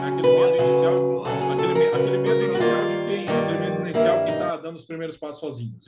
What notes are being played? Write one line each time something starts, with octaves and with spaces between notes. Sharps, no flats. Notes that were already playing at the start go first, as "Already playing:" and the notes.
Already playing: D2 C#3 F#3
B4
D2 C#3 F#3
D2 C#3 F#3 A4
G#4
A4
A#4
D2 C#3 F#3 B4
A#4
F#4
G2 D#3 G3 A#3 F4
G2 D#3 G3 A#3
G2 D#3 G3 A#3 E4
D#4